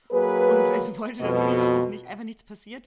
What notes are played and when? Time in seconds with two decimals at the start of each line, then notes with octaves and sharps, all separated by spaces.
0.12 F#3 A#3 G#4 B4
1.21 F2 B2